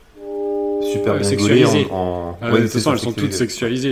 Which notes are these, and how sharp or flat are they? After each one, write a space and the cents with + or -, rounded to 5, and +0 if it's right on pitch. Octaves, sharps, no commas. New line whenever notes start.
D4 +25 G#4 -45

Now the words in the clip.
super bien gaulée sexualisée. en. en- Ah, ouais, de toute façon, ça, elles sont toutes sexualisée.